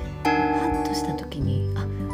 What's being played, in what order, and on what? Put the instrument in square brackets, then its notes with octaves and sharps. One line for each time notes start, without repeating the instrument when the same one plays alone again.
[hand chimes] D4 D#4 A#4 F#5 G#5 A5